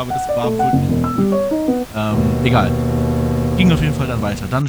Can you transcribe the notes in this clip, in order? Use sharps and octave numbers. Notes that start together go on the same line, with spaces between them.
F#5
D5
A3
F#5
F#1
E1
E6
G3
C#5
D#4
B3
D#2 B2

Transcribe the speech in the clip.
aber das war wirklich nicht cool. Ähm, egal. Ging auf jeden Fall dann weiter. Dann